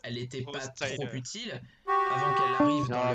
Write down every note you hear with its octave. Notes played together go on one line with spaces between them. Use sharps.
F#4 G4 C#6
D4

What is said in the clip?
elle était Rose pas Tyler. trop utile avant qu'elle arrive Ah,